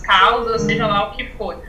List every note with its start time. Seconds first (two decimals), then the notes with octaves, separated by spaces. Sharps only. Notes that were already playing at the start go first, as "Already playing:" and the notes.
0.20 A#4
0.54 E2 D3 G#3